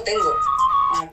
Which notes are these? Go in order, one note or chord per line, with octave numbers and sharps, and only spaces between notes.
E6
D#6
C#6
C6
D#6
C#6